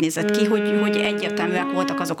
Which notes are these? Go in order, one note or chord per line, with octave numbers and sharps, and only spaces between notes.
G#3
G#3
G#3
C#4